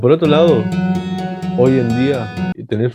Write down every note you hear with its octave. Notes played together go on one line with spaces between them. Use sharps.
F#3
F#3
F#3
F#4
F#3
F#3
B3
B3
B3
F#3